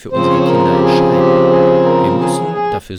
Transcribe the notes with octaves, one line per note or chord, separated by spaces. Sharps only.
C#3 F3 C4 C5
C#5
C5
A#4
G4
G#4
G4
G#4
A#4
G#4
G#4